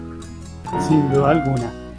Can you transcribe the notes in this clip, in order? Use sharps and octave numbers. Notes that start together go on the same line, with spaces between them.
A5
F#2 D3 F3 A#5
A5
F#5
F5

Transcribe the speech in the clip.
Sin duda alguna.